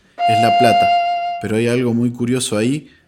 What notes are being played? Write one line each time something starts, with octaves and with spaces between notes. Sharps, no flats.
F5